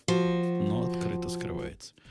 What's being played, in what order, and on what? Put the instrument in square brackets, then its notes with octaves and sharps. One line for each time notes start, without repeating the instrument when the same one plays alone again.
[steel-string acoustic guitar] F3 F#4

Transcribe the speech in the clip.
Но открыто скрывается.